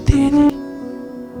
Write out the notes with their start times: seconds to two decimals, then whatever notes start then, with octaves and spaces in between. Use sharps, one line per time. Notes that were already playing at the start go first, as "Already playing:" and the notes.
0.12 D4
0.15 C#4
0.31 D4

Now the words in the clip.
dEle.